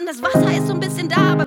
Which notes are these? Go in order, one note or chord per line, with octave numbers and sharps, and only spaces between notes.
C5
C3 D#3 G#3 D#5
C3 D#3 G#3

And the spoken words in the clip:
und das Wasser ist so ein bisschen da, aber